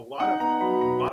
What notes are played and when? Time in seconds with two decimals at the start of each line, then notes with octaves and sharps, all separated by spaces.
0.20 D#4 F#5
0.40 B3 A#5
0.61 F#3 B5
0.81 B2 A#5